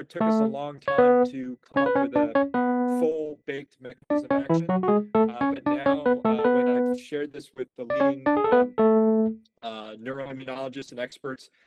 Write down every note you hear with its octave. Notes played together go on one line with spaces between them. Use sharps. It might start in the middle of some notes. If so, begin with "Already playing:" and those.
A3 A4
C#5
B3 B4
C#4 C#5
B4
C#4 C#5
D4 D5
C#4 C#5
B3 B4
D4 D5
C#4 C#5
E3 E4
F#3 F#4
F#4
G#3 G#4
A3 A4
C#4 C#5
D4 D5
C#4 C#5
B3 B4
A3 A4
A4
B3 B4
D5
C#4 C#5
D4 D5
G#4
A4
B3 B4
A3 A4